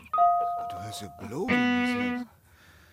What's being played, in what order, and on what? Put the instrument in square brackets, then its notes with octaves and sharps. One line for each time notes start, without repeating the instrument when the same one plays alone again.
[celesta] F5 D#6
[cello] B3